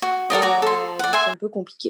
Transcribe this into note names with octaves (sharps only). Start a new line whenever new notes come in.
F#4
A4 A#4 D5 D#5
F#4 D5 A#5
A4 C6
D5 F#5
E5 G#5 C6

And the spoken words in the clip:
Euh, donc c'est un peu compliqué.